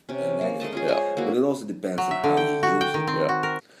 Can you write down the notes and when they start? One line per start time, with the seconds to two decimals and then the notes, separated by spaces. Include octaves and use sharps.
0.09 C3 C#4
0.41 A#3
0.60 G#3 A3 D#5 A5
0.73 C#4 F4 G#4
0.88 C5 C#5 G#5 A#5
1.17 A#3 E4 F#4
1.98 F#3
2.11 E5
2.24 D3
2.37 G5
2.63 F#4
2.81 G5
2.94 D#3
3.07 C4
3.29 F#4
3.43 A#4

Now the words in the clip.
and negative. Yeah. But it also depends on how you use it. Yeah.